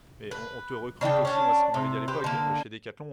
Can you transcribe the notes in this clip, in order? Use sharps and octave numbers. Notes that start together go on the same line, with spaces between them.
B4
C#3 D4 D5 G5
C#4 D4
C3
G4 B4 C5
D3 A#3